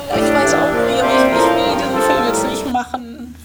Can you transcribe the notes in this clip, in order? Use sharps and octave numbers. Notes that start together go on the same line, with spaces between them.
A2 G3 D4
G2 E3 G3
A#2 F3
C3 G3 C5
A2 F3 A#4
G2 F3
G2 F3 A4
A2 G3 A#4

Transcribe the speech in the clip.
ich weiß auch nicht, aber ich, ich will diesen Film jetzt nicht machen.